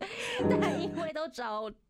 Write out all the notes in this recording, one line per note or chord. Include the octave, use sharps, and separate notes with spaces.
G2 E3 F#3 G#3 F#4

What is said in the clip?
但因为都找